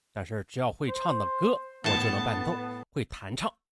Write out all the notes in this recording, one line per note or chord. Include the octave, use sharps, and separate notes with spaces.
C5
A2 B3 A5